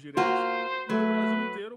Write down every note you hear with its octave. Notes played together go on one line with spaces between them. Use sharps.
A#3 F4 F#4 C5
F#3 A3 B4